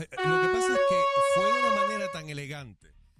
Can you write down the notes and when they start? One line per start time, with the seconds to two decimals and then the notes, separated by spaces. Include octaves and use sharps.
0.18 F#4
0.75 C#5